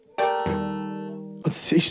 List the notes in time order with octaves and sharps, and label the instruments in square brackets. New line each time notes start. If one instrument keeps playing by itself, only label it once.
[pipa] A3 D5 G5 [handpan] G4 A#4
[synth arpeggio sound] E2 [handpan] D#3 G3